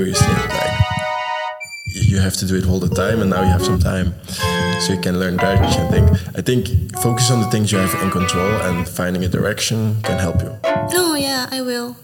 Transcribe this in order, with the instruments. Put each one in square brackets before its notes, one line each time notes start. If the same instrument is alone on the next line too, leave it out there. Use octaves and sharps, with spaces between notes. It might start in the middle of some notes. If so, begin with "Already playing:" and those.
[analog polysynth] G4 G#4 D5 G#5
B1 G#4 A4 F#5 B6
D#5 F#5 A#5 B5
D7
[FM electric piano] A#4
[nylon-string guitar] E2 A2 E3
[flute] G#5
[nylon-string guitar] G3 C#4 [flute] F#4
[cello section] F3 [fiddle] A4 [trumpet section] C5 [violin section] G#6
[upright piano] D5 F5 B5 B6
B1 C3 A#3 G#5 G7
C5 G5
G#3 A3
[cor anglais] F#4
[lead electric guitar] E3 [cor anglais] D5
[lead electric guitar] B3
[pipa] C3 C#5
D4 F4 C#5 E5